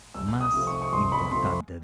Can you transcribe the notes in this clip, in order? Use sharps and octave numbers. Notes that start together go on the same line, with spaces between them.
C2 E6
D#6
C3 F3 A3 C4
C#6
C#6
C2 C6
B5
C3 F3 A3 C4 C6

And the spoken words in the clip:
más importantes